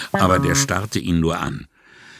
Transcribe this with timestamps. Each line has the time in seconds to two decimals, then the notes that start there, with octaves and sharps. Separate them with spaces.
0.14 G3
0.22 D3
0.29 F#3
0.37 C#3